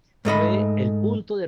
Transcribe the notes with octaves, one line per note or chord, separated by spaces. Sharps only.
G#2 A3 D#5 B5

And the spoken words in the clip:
fue el punto de